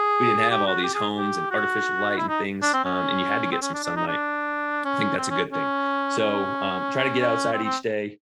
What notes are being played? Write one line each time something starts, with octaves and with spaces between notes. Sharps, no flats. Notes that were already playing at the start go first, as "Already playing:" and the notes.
Already playing: G#4
G4
F#4
G4
G#4
G4
F#4
E4
D#4
D4
C4
C#4
C4
C#4
D4
D4
D#4
D4
C#4
C4
C#4
C#4
C#4
C#4
C4
C4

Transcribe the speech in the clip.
we didn't have all these homes and artificial light and things, um, and you had to get some sunlight. I think that's a good thing. So um, try to get outside each day